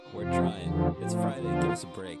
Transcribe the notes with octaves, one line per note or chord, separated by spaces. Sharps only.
F2 C3 F3 F4
E2 D3 F3
A2 F3 G4
E2 D3 F3 F4